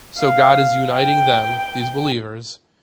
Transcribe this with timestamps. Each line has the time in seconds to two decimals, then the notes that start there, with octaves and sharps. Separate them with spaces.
0.19 F5
0.92 G5